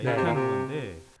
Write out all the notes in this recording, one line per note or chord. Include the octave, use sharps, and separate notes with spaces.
C#3
C3
A#2
C3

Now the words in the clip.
이렇게 네. 하는 건데